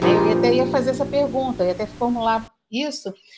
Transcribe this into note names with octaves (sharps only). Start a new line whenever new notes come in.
G2 A#2 F3 D#4